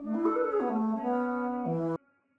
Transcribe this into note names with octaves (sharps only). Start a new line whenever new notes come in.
A3
E4
A4
B4
A4
G#4
B3
A3
A3
B3
E3